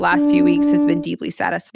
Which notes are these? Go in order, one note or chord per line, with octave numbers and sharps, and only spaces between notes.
D4
D4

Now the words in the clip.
last few weeks has been deeply satisfying.